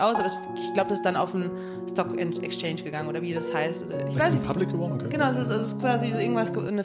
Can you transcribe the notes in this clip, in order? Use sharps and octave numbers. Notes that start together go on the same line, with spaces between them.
F#3 G#5
A#2
A#2
F#3
F#3
A#2
A#2
F#3
F#3
A#2 A#4
A#2
A#4
B4
F#3
C#3 C#5
G#3 D#5
C#3 C#5
F3 D#5
C#5
C#3
D#5
G#3
D#5
C#3 F#5
F5
D#5
F3 F5
C#3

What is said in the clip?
aus, aber es, ich glaube, das ist dann auf einen Stock Exchange gegangen oder wie das heißt. Also ich Ist weiß ein nicht. Public geworden? Okay. Genau, es ist, also es ist quasi irgendwas, ge- eine